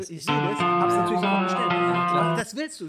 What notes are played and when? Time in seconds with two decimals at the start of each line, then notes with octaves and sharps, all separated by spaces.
0.29 D3
0.60 F3
1.23 G3
1.39 F#3
1.55 F3
1.70 F3
1.94 F3
2.18 E3